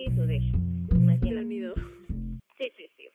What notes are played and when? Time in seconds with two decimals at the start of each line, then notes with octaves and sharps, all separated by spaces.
0.06 B1
0.54 F2
0.91 B2 F3
1.22 A#3
1.76 F4
2.09 F1